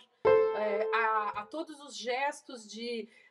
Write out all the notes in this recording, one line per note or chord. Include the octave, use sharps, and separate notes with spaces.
A4 C5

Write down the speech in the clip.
é, a, a, todos os gestos de.